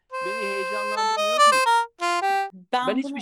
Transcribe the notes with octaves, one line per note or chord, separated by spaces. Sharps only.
C5
A4
D#5
D5
C5
A#4
F4
G4